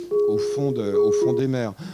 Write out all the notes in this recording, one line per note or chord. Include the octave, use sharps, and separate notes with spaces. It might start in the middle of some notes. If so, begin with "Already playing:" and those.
Already playing: F4
G#4
G#4
F4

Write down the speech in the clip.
fond, des mers.